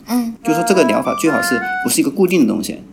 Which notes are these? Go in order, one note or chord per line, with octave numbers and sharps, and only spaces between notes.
A#3
E4
D6
F4
F#5